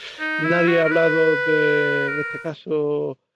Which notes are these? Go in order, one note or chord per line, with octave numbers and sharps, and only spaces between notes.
D#4
E4
F#4
A#4
B4
A#4